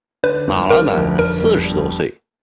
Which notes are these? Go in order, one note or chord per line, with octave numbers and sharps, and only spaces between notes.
D3 B4
G1
G3 A#4
F2
D3 A#4
G1
G3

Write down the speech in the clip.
马老板四十多岁，